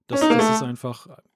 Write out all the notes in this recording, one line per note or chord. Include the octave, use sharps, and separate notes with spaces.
C#4
D#4
A#3
A3